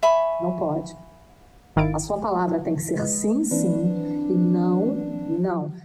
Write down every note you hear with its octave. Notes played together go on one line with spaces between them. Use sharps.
E5 G#5 B5 C#6
G#1 D#3 E4 F5 A6 D7
G#3 B4 D#5
E3 C4 D4 B4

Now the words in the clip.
Não pode. A sua palavra tem que ser sim, sim e não, não.